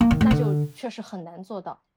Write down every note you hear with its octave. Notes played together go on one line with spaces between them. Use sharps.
A#3
D#3
A3
D3